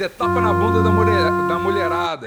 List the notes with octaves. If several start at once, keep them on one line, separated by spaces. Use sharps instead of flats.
F#2 F4